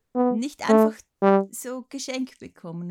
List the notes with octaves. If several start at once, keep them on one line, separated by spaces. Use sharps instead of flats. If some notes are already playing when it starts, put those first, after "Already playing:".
B3
A3
G3